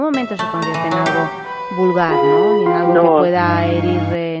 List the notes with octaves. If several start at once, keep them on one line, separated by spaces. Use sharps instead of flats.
E5
A3
A#5
E3
F#3
G4
B4
F4 G#4 F5 B5
F4 G4 F5 C6
G2 D#4 F5 G#5 C#6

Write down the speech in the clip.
momento se convierte en algo vulgar, ¿no? Ni en algo que pueda herir eh,